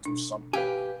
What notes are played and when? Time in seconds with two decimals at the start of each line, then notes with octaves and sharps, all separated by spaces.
0.05 B2 D4
0.53 G4 B4 F5 G#5